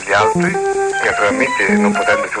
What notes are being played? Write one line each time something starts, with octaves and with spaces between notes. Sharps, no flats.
A4
F3
G4
G4
G5
F5
C4
B5
G#3
F5
C#5